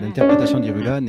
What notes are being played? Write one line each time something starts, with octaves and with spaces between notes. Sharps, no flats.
C#4
D4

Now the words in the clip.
l'interprétation d'Irulan mm.